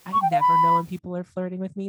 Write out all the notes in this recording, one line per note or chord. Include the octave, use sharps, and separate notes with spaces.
C#6
G5
F5
B5